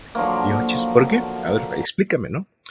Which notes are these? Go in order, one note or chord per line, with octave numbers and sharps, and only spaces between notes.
D3 F3 F#3 A#3